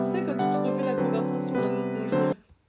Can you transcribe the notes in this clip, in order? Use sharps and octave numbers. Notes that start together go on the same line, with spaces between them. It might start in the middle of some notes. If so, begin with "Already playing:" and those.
Already playing: C3 G3 B3 E5
D3 G3 B3 F#5
D5
C5
C5
D3 F#3 C4 B4
C3 G3 B3 B4
D3 F#3 C4 C5